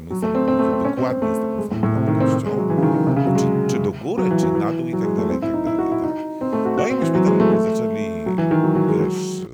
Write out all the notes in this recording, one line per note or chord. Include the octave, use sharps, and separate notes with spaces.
F#3
A3
C4
C4
A3
C4
C#4
C4
C4
A3
G#3
A2
A2
C3
D#3
C4
G#3
F#3
E3
C#3
D#3
D#3
C3
C#3
F#3
G#3
F#3
E3
F#3
E3
F#3
G#3
A3
C4
E4
D#4
E4
F#4
E4
D#4
C4
A3
F#4
F#4
C4
E3
F#3
G#3
A3
A3
F#3
E3
D#3
F#3
F#3
G#3
F#3